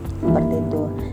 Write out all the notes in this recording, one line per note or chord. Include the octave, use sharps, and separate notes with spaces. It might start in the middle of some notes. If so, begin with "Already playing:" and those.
D#3 E3 G3 A#3 E4